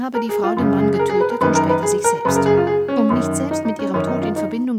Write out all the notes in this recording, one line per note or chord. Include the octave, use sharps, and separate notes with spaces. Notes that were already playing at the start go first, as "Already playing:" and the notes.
A#4
G#4
F4
F#2 C#3
G#4
G#4
A#4
G#4
B4
A#4
F#2 D#3 B4
A#4
B4
G#4
A#4
F#2 C#3 B4
A#4
G#4
F4
G#4
C#4
F#2 D#3
D#4
D#4
C#4
F#2 D#3 C#4
D#4
F4
D#4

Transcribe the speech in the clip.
habe die Frau den Mann getötet und später sich selbst. Um nicht selbst mit ihrem Tod in Verbindung